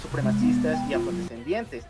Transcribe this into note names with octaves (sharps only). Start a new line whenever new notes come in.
C3
G#3
B3
G5
F4
F#3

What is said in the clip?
supremacistas y afrodescendientes.